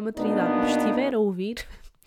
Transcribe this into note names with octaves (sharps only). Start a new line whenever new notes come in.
B2 A#3 B3 D4 D#4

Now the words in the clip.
maternidade me estiver a ouvir,